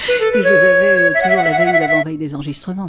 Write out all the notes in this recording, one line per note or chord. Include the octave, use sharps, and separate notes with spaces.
B4
A4
B4
C#5
E5
F#5
E5
F#5
E5
F#5
E5
F#5
E5
F#5
E5